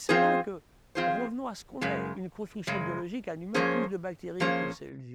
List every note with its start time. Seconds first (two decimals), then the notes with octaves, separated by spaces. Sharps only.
0.09 F3 C4 F4 G#4 C5
0.95 F3 C4 F4 G#4 C5
1.81 F#2 C#3 G#3
2.67 F#2 C#3 G#3
3.54 F3 A#3 C#4 G#4 C5
4.40 F3 A#3 C#4 G#4 C5